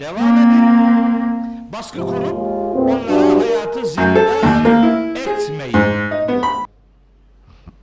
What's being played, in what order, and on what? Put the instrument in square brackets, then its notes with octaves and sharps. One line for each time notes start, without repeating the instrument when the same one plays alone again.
[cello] A#3 C4
[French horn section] G#2 C3 F3
D#2 G#3 F4
E2 A#2 A3 B3 C4
G2 E3 F#3 G3 D4 F#4
A#4
[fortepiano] F#2
A4
D#2
A#3
E4
G#4
G#2
D#4
B3
B5